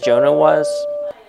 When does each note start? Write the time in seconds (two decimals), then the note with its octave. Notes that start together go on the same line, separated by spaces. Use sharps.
0.03 D5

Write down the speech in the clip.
Jonah was,